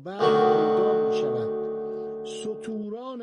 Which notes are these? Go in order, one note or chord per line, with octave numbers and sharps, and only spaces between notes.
D2 D#3 F#3 C#6